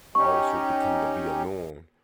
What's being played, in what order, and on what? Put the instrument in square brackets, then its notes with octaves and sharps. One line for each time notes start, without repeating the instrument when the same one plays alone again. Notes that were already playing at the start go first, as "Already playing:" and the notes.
[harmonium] C#4 D#4 G4 [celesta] C#6